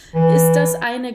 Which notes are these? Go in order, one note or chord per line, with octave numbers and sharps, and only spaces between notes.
E3